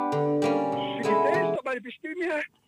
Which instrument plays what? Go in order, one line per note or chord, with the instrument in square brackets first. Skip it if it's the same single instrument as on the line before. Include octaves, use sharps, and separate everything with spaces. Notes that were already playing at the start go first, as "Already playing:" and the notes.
Already playing: [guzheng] B3 D4 G4
D3
G3 A#3 C#4
B2
G#3 B3 E4 A4
E3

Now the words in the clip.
φοιτητές, στα πανεπιστήμια,